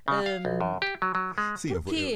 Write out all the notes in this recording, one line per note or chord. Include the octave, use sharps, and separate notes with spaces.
C#3
F5
B1
F#2
G4
F#3
F#3
G#3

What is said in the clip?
Um, Sim, Porquê?